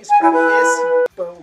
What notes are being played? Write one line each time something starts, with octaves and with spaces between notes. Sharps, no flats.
G#5
E4
B4